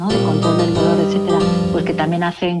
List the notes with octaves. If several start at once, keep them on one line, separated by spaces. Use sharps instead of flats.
C2 A#2 G3 F4 A4
D#4 G4
D4 F4
G2 D#3 G3 C4 D#4
G4
G2 F3 D4 F4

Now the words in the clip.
¿no? De control del dolor, etcétera, pues que también hacen